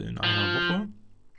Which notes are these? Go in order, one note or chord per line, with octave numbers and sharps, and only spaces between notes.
F3